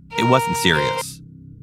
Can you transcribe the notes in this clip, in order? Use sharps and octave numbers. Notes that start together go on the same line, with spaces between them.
A#4
A#4 C5